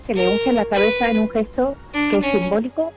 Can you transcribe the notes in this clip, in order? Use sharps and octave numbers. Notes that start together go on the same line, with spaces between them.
A#4
B4
D4
C#4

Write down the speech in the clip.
que le unge la cabeza en un gesto que es simbólico